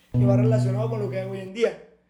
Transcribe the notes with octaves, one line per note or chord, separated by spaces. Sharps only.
B2